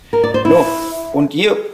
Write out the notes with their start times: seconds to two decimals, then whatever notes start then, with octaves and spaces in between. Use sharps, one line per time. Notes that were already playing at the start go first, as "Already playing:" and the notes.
0.13 A#4
0.24 D5
0.34 C5
0.45 E4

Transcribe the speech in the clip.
No, und hier